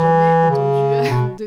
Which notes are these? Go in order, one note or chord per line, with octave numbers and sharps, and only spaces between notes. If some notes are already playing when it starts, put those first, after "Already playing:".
Already playing: E3
C#3
B2